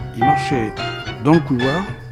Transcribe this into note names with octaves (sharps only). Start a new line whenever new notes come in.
G4